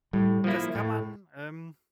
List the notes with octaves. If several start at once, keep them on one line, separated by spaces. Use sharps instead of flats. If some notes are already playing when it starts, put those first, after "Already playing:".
A2 G3
F3 A#3 E4
A2